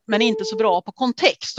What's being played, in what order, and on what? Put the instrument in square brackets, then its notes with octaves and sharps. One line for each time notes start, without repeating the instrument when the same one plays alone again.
[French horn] A4